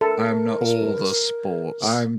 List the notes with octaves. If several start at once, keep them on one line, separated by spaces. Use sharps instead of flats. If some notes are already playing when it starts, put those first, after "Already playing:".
A4 A#4